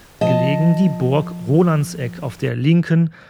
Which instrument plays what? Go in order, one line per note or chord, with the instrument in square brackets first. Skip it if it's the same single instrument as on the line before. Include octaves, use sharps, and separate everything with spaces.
[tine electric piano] F3 [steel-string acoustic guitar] D#5 A5